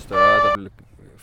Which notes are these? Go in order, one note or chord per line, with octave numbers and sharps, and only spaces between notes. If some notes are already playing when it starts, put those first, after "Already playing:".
D5